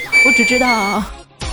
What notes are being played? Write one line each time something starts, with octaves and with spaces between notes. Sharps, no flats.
D7
C#7